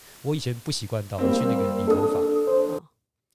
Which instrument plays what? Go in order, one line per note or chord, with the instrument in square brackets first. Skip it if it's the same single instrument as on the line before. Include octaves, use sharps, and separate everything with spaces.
[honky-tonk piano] G3 A#3 C4
[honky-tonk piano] D4 D#6 [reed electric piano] A4
[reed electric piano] C5